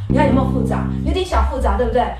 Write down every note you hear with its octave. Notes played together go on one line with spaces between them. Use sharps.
C2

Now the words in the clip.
你看有没有复杂？有点小复杂，对不对？